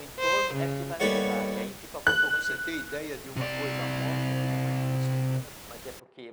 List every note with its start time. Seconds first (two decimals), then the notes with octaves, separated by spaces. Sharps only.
0.20 C5
0.54 C#3
1.00 D#2 G3 B3 A4 C#5 F#5
2.07 F#6
3.36 C3 D5